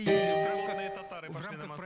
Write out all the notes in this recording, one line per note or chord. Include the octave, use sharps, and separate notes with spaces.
G4 D5 D#5 G5